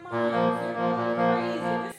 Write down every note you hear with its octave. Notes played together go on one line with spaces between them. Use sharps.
A#2
F3 A#3
A#2
F3 A#3
A#2
F3 A#3
A#2
F3 A#3